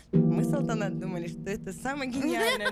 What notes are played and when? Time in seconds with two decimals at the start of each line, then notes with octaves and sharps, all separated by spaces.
0.13 D#3 E3 F#3 A#3 G4 A#4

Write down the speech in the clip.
Мы с Алтанат думали, что это самое гениальное,